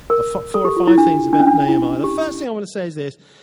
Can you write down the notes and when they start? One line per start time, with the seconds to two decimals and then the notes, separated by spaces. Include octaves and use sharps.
0.10 A#4
0.54 A4
0.65 G4
0.76 F4
0.87 E4
0.98 D4
1.33 D4
1.40 C#4
1.47 D4
1.68 E4
2.04 G4